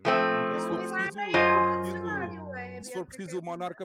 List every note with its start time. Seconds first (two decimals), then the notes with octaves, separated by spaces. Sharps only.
0.05 F3 A3 C4
1.34 F#2 F4 C5 D#5